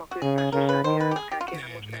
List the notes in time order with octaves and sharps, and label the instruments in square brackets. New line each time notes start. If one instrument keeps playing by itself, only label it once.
[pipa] F#4
[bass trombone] C#3 [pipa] G#4
[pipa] G#4
[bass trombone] C#3 [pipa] A#4
[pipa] B4
[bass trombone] D#3 [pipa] C5
[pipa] B4
G4
G#4
G4
F4
F#4